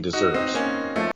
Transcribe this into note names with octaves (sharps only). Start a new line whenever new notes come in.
D#4 F#4
C4 D#4
A#3 C#4
F3 A3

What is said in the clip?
deserves.